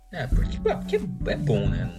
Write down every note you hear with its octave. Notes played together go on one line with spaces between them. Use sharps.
F#3
D3
B2